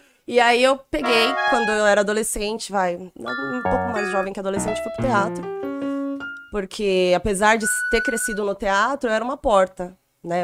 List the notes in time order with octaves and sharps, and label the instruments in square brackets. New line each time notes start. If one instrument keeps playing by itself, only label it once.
[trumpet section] E4 A#4 [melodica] F#4 D#5 F5
[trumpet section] G#5
[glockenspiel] D6 F6 A6
[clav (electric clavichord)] F#2 C#5
[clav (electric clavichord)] F#4 [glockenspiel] D#6 G#6 D#7
[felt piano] B1
E5
A#2
F3
G4
C#4
C#4
F6
[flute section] F#6